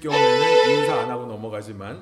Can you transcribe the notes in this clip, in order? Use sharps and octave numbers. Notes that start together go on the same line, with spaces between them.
A4 B4